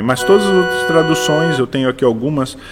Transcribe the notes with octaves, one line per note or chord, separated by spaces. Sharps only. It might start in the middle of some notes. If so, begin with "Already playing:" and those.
F#4 B4 F#6